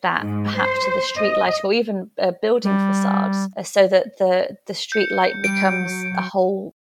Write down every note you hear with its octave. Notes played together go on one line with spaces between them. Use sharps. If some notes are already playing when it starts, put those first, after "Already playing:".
G#2
C5
D#5
G3
G6 C#7
G3 D7
F#3